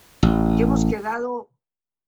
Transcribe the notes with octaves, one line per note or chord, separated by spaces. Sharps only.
A1